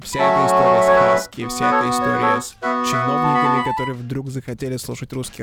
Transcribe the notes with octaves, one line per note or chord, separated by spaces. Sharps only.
B5
F#3 A3 C#4 F#4 E5 A5
E5
C#5
B4 E5
B3 F#4
B4
A4 C#5
C#5
B4
A4 C#5
B3 F#4 B4 E5
B4 E5
A5
B5
A5
B5
A5
B5